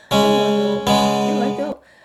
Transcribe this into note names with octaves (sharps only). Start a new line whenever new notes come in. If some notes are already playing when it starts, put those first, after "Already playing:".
C#3 G#3 C#4
C#3 G#3 B3